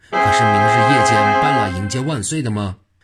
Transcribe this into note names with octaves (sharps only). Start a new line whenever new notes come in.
C4 G#4 C5 E5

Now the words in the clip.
可是明日夜间办了迎接万岁的吗？”